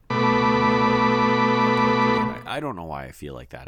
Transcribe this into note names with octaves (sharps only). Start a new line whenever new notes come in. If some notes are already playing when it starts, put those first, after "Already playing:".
B2 A3 B5 D6